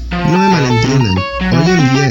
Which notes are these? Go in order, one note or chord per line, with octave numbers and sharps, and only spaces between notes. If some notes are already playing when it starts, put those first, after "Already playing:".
F3
A5
B2
A4
C3
A#5
C#5
F#3
E3
F#4
C4
G4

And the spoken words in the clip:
No me malentiendan, Hoy en día